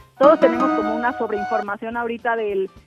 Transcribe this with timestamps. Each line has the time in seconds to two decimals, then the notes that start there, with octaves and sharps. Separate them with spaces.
0.22 D#4 F#5
0.42 E4
0.60 D#4
1.31 F#5